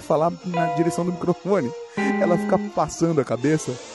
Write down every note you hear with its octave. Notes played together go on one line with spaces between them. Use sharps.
B4 F5
G#3 G4 G#4